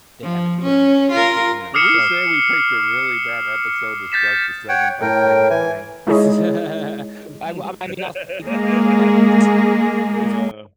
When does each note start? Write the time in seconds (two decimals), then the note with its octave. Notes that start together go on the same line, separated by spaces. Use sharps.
0.22 F3
0.62 C#4
1.12 F4 A#4
1.74 D6 D#6 F6 C7 C#7 E7
4.12 G6 A6 B6 E7
4.69 C#5 F#5 G5
5.01 A2 A#4 G5
5.50 E3 G#5
6.07 G#3 D#4 E4 G#4 C#5 D#5
8.44 G#3 A#3 G#4